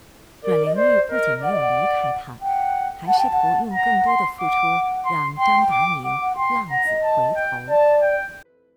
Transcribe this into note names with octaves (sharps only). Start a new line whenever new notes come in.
A#4 D5
D#5
C5 D5
A#4 D#5
D5 F#5
D#5
F#5
F#5 G5
F#5 A5
G5
F#5
F#5 A#5
C6
F#5 D6
C6
G5 C6
D6
F#5 D6
F#5
G5 C6
F#5 A#5
D#5
A5
G5
D5 A5
G5